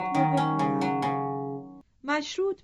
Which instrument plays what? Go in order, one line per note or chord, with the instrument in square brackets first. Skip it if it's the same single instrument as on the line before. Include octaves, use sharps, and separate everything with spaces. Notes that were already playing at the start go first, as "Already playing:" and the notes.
Already playing: [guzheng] F#3
D#3
C#4
C#3
F#3
C#3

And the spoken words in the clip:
توبه کنم. مشروط